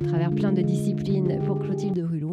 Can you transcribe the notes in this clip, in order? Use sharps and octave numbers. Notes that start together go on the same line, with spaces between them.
D3 F4
D3
G#3
G#3
D3
D3
G#3
D3
D3 G4
D3 G#4
D3 G#4
D3 G4